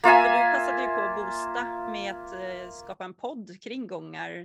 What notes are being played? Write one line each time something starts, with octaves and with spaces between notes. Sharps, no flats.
A#3 F4 E5 G#5